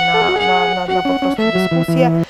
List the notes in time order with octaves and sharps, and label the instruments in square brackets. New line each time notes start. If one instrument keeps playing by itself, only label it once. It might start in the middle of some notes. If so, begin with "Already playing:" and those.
Already playing: [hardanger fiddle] F#5
[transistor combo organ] A4
G#4
F#4
[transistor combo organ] G#4 [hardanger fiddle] F#5
[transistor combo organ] F#4 [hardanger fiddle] F#5
[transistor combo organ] C#4
C#4
[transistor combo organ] A3 [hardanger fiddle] E5
[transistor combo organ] F#3
E3
E3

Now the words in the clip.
na, na, na, na po prostu dyskusję,